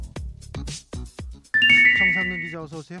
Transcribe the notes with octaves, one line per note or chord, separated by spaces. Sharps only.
A6
F7
C#7
A#6
B6